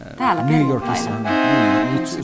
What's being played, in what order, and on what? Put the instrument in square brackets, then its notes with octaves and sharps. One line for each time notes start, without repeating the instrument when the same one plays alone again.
[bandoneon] F4
[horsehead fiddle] A#3 [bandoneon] G4
[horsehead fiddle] C4 D#4 [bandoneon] E5 F#5 G#5